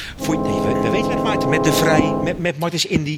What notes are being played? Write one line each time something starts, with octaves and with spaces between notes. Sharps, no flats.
G#2 D3 E3 G#3 C4